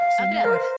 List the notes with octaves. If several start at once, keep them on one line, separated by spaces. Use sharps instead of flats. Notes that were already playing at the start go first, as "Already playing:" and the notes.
Already playing: F5
A#4
C5